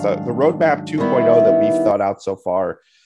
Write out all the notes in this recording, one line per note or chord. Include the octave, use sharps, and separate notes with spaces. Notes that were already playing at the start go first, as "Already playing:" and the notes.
Already playing: G#2 D#3 F#3 D4 F5
D#3 G3 B3 E4